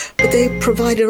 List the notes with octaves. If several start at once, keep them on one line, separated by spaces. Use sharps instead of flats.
A#1 C3 G#4 C5 C7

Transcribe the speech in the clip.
but they provided